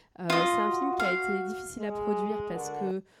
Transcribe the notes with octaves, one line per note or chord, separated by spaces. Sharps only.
F4 D#5
F#4
F5
G#3
D3 F#4 A#4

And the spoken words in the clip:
Euh, c'est un film qui a été difficile à produire parce que